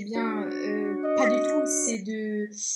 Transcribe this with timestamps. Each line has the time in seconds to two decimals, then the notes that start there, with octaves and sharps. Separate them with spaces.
0.15 D4 F#4 C#5
1.04 D#5